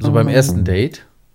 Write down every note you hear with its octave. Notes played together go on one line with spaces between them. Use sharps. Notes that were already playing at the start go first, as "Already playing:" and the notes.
D3
C#3
F2